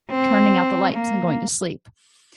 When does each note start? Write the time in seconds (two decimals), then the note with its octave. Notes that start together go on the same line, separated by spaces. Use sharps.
0.11 C4
0.93 A#3